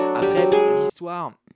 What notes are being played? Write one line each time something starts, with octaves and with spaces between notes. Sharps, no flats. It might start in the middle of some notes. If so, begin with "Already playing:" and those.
Already playing: F#3 A3 D4 F#4
G3 G4
F#3
G#3 G#4